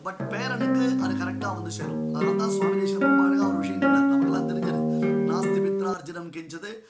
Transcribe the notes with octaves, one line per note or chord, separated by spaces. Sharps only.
C2
C4
G#2
G#2
D#2
G3
G3
C#4
G2
C#4
D#2
D#2
G3
G3